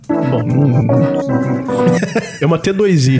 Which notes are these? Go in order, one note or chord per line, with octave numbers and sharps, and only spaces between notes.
E3 A3 C#4 D4 E4
A2 E3 G3 C4
D#3 F#3 B3 C#4 D#4
B2 G3 B3 C4 E4
B2 G3 A#3 B3 D4
B3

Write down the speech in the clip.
Bom, é uma T2i.